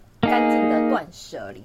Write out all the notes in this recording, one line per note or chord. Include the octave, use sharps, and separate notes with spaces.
A#3 D#4 G#4